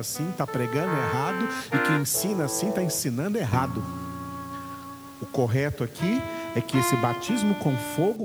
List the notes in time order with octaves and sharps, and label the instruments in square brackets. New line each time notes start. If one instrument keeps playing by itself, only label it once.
[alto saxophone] B3
A4
[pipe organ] D#3
C4
[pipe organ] C4 D4 F4 [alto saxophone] A#4
[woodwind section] A2 E3
[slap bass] F2 A#2 C#3 [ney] C#4
[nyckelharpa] E4
F4
D4
D4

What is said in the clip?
assim está pregando errado, e quem ensina assim está ensinando errado. O correto aqui é que esse batismo com fogo